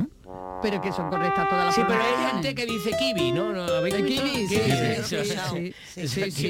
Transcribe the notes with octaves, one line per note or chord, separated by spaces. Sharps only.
F#2
G4
C3
G#4
E5
F4
C5
G4
C#4
A#5
A2
F5